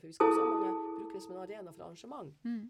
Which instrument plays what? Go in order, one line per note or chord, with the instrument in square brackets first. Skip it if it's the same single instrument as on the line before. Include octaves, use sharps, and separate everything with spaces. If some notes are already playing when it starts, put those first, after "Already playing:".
[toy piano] E4 G#4 A4 A5 D#6